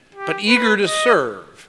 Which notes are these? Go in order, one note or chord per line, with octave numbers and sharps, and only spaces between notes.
G4
B4
D#5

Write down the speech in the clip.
but eager to serve,